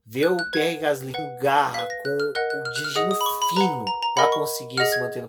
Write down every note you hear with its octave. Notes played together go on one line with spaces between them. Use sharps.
F#6
F#6
B4 F#5 G#6
B4 F#5
B4 F5 B6
A#6
F#6
F6
A#4 D#5 F#5 F#6
F#6
F6
F#6
F6
G#4 D#5 F#5 D#6
D#6
B5
C#6
B5
B4 F#5 A#5
A#5
A#5
A#4 D#5 F#5 B5
C#6
G#4 D#5 F#5 F6
G#6